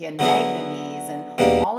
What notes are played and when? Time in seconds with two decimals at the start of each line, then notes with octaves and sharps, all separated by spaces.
0.19 D3 F#3 B3 E4 G#4
1.38 E2 B2 G3 A#3 D4